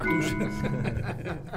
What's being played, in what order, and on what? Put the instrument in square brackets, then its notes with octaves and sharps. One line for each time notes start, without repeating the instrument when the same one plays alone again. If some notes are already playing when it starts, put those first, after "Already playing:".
[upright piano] G#2 E4 B5 [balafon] D#4 F#4 [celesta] F#6 C7 C#7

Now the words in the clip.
tuyas.